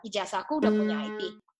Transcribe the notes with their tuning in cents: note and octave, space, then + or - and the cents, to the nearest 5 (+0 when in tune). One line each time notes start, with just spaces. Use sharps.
G#3 +40